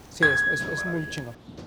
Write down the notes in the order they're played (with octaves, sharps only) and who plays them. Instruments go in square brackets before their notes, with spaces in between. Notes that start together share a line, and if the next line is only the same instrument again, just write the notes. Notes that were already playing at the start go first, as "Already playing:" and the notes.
[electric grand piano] G#6